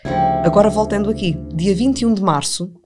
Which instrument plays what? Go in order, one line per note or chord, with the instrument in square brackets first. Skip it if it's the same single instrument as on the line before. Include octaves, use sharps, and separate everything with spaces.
[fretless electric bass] D2 C#3 [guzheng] F3 G3 E4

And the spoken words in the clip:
Agora, voltando aqui, dia 21 de março,